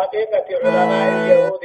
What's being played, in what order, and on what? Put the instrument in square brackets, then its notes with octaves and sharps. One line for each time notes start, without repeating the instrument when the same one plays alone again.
[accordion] E3 B4 [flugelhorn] A3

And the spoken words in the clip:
حقيقة علماء اليهود